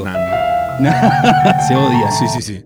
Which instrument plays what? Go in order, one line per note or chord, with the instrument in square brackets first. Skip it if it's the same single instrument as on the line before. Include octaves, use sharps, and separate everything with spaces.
[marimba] F3 [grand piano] E5
[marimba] E2 [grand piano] F5
[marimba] E2
C3
[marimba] A#3 [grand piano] F#5
[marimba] D3 [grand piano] G5
[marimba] D3 [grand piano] F#5
[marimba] F#3
[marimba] A3 [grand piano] G5
[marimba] A2 [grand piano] A5
[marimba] A2 [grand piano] A#5
[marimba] E3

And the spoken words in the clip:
Hernán. Se odian. Sí, sí, sí.